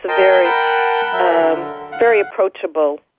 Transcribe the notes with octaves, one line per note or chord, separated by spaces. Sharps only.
A#4 D#5 G5 A5 C6
A#4 F#5 G5 A5 B5
F#3 A#4 E5
D3
F5 F#5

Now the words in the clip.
a very, um, very approachable